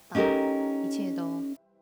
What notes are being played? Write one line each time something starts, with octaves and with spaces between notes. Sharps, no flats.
C#4 D#4 G4 A4 A#4